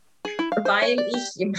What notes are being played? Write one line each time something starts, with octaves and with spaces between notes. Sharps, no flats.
G#4
E4
F5
C5
C#5
D5
G4